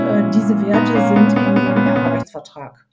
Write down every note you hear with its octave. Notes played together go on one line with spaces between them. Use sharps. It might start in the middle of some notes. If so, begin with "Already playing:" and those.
Already playing: B2 C#4 E4
A#2
A#2
A#2 B3 D#4
A#3 C#4
A#2
B3
C#4
A#2 B3
C#4
B3
A#2 C#4
B3
C#4
B3
A#2 C#4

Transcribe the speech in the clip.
äh, diese Werte sind in dem Erbrechtsvertrag